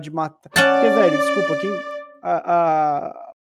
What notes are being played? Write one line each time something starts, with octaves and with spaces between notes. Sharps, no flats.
C#4 D5 F#5 A5